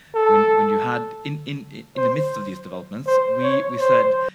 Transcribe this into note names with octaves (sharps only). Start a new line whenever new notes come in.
A4
C5
C5
C#5
C5